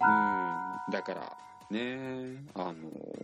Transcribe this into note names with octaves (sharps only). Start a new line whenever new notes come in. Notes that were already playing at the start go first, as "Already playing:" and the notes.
F#5 A#5 B5 F6 F#6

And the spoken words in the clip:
うん。だから、ね、あの、